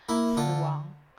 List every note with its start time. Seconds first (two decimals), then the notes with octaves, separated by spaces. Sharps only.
0.09 A#3 E4
0.37 D3 F4